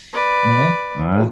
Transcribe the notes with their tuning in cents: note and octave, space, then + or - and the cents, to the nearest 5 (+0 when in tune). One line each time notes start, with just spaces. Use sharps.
B4 +0 D5 +10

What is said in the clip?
Né? Ah.